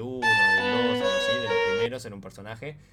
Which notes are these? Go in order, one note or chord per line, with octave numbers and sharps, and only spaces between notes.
A5
B3
C#5
A#4